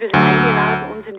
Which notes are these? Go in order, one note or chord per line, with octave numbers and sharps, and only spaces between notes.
D2 F#3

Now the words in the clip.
wir sind eingeladen, uns in